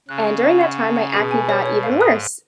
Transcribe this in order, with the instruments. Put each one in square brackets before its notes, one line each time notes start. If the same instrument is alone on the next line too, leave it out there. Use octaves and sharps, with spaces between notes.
[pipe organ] C#3 [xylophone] F#6
[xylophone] D#5
F#5
F#5
F#5
F#5
[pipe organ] B2 [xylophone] G#4
[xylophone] G#5
C#5
C#5
[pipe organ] G#2 [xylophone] F5
[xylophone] D#6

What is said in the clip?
and during that time, my acne got even worse.